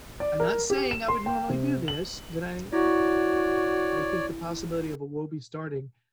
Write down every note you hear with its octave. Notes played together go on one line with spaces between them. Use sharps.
D5
A#4
G4
E7
C6
G5
C3
F#7
E4 F#4 C#5 D5